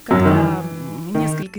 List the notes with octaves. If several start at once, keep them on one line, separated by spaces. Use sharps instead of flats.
F#2 F#3
D#3
E3
D#3